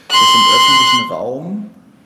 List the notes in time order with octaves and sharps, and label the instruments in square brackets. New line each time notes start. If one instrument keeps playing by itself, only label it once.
[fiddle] C6 F#6